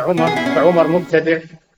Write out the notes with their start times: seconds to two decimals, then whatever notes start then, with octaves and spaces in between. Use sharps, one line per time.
0.17 B3
0.27 G#4
0.36 E4
0.46 C#4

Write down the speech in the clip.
عمر فعمر مبتدع.